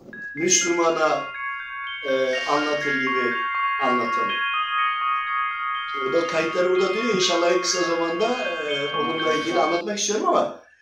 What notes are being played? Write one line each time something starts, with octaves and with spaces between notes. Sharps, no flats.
G#6
C7 D#7
F6
C7 F7
C#6
G#6 C#7
G6
C#7 G7
G6
A#6 F7
F6
G#6 C7
C#6
G6 C7 F7
C#6
F6 A#6 F7
C#6
G#6 D#7 G7
D#6
A#6 C#7 G7
C#6
G#6 C7
F6
C7 G7
F6
A#6 F7
C#6
F6 C7 D#7 G7
C#6
G6 C#7
C#6
G#6 C7 F7
G#6
D#7 G7
G6
C#7 G7
C#6
G6 C#7 G7
G6